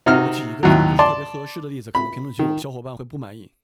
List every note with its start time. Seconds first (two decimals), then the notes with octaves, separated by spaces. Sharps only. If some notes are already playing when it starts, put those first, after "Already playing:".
0.06 C3 D#4 F#4 F6
0.63 D#2 A2 F#3
0.99 D5 A5 C6
1.95 B5
2.39 D#3